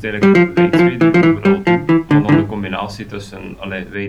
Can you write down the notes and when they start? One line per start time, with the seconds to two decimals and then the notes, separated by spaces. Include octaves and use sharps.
0.23 G3
0.35 F3
0.57 F3
0.73 E3
0.79 F3
1.01 E3
1.14 F3
1.23 E3
1.45 G3
1.67 F3
1.89 E3
2.11 D3
2.29 D3
2.32 E3